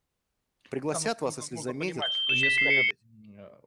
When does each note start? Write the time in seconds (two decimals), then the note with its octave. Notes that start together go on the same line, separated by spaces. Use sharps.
2.02 G7
2.15 G7
2.29 E7
2.43 B6
2.58 C7
2.70 C#7